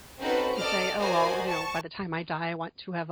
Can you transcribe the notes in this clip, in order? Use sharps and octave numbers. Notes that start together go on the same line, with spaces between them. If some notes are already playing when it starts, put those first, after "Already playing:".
C4 C#4 D#4 F#4 A4 B4
A4 D5 D#5 D6 F6
F#4 A#4 C5 D5 D#5 G#5
A5 C#6